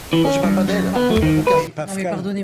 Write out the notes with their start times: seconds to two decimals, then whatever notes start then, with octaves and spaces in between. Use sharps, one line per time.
0.13 E3
0.25 C#4
0.43 G2
0.68 F#2
0.96 B3
1.10 A3
1.22 D#3
1.47 B4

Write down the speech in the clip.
Non, je parle pas d'elle. de l'avocat. mais pardonnez-moi.